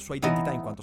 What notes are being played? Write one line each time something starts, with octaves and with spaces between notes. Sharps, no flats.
E3 B3 D#4 D#5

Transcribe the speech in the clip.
sua identità in quanto